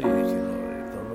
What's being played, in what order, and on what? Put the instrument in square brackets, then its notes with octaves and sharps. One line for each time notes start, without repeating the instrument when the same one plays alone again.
[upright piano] F#3 A#3 C#4